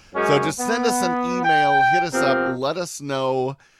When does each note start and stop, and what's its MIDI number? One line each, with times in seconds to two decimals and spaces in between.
0.15 0.46 42
0.15 0.46 56
0.15 0.46 61
0.59 1.41 59
1.44 2.02 79
2.12 2.51 48
2.12 2.51 53
2.12 2.51 59
2.12 2.51 60
2.12 2.51 67
2.12 2.51 70